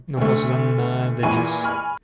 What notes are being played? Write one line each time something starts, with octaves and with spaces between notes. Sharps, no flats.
D2 A3
A#2 E3 G#4 B5 C#6 D#7
G#5 B5 C#6 F6